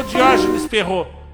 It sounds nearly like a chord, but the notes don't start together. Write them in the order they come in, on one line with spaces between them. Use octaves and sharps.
F4 D#4 F#4 G3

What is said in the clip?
o Diógenes Perrot.